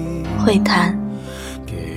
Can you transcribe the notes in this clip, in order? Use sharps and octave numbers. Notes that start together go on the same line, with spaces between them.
G#2 G#3 F4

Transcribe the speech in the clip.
会弹。